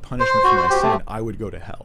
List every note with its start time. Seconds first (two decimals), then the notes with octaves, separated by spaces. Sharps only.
0.20 C5
0.44 F#4
0.57 C5
0.70 G4
0.83 A3